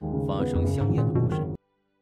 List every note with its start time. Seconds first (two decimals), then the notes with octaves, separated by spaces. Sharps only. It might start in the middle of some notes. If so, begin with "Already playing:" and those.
Already playing: D#2 G#3 F4
0.13 C#3
0.39 B3
0.55 F2
0.64 F#2 C#3
0.81 G#2
0.89 G#1
0.98 A#2
1.15 F#2 B2
1.32 D#3